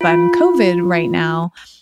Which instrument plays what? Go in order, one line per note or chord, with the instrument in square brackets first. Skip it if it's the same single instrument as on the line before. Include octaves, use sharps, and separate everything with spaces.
[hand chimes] F4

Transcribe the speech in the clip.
on COVID right now,